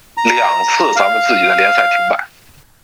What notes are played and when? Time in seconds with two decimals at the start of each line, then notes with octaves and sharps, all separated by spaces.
0.17 A#5
0.96 F5